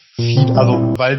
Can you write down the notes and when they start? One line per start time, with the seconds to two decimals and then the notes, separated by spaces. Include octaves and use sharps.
0.19 A#2
0.37 C4
0.55 G3
0.73 E4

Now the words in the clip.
viel, also weil